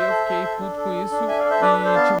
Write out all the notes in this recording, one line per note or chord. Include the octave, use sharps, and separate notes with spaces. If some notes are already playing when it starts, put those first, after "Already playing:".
Already playing: C5 E5
A4
A4
A4
D4
A4
A4
D4
A4 E5 G#5
D5 F5
A4
C5 E5
D4 B4 D5
B4
D4
A4 C5
B3 F5 A5